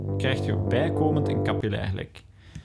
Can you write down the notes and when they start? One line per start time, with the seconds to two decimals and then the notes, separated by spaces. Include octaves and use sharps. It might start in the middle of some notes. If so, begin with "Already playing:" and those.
Already playing: G1
0.08 G2
0.23 G1
0.37 D3
0.52 G1
0.67 G2
0.81 G1
0.96 D3
1.10 G1
1.25 G2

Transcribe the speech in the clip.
krijg je bijkomend een capillair lek.